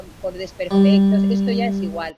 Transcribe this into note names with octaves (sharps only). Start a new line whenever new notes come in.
G3